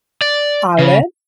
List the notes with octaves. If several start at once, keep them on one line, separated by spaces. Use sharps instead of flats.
D5
C#3